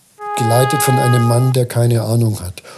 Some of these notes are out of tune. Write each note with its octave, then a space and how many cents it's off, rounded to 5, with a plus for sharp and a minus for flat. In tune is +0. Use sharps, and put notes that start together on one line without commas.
G#4 -10